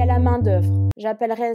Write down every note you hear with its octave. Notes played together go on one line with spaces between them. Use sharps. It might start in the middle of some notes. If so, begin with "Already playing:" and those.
Already playing: F2
G2